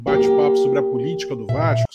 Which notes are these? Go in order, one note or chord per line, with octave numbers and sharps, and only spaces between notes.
A#3 G4
A#2 E5